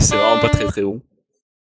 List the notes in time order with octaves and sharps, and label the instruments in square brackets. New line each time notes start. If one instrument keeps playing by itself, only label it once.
[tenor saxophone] D4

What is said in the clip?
c'est vraiment pas très très bon.